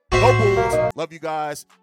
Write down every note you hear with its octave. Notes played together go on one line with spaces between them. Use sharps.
A2 A#3 F#4 C5 E5
B2 F#3 A#3
D#4